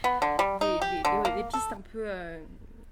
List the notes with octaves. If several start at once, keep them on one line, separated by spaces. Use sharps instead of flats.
B3
D3
G3
D#4
G4
D3
A#3
A4